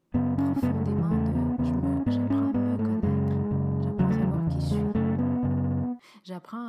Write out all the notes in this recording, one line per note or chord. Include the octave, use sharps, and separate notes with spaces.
F#2 C#3 B3
C#4
C#4
F#2 C#3 B3
A3
G#3
E3
E2 C#3 A3
B3
E2 C#3 B3
C#4
G#2 B3
C#4
G#2 B3
A3
F#2 C#3 G#3
F#2 C#3
E2 C#3 F#3
A3
F#3
E3
E2 C#3
G#3
F#2 C#3 A3
B3
F#2 C#3